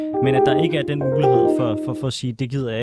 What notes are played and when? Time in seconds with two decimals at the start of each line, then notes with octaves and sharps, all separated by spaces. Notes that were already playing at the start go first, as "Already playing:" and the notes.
Already playing: D#4
0.14 G4
0.24 G#4
0.35 G4
0.46 D#4
0.57 F4
1.01 C5
1.12 A#4
1.23 G4
1.34 F4
1.45 D#4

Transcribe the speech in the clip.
Men at der ikke er den mulighed for, for, for at sige, det gider jeg